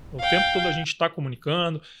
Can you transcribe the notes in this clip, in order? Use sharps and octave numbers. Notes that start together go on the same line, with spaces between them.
F5 G5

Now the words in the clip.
O tempo todo a gente está comunicando,